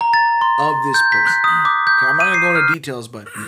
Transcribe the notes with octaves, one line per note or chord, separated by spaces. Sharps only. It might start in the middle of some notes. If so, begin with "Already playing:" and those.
A#5
A6
C6
G6
B6
F#6
D#6
D6
G6
D#7
C7
F6